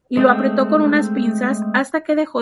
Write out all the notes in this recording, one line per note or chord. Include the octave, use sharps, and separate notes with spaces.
G#3 A3 C4